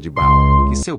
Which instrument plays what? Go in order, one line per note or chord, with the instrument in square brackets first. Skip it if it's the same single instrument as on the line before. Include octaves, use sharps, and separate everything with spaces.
[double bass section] C#2 [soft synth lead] C6